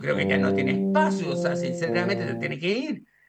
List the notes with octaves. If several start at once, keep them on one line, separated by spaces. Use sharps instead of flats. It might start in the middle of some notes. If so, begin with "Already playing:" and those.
G2
G3
F3
A#2